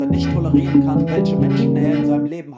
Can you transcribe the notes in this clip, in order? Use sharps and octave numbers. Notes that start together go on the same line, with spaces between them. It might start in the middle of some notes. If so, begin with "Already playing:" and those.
Already playing: C#4
E2
C#3
C#4
C#4
E3
G3
C#3
A#3
D4
D4